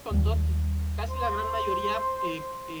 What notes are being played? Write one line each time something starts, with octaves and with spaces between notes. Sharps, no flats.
D#2 G3
C5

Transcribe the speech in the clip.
con TOC, pues, casi la gran mayoría eh,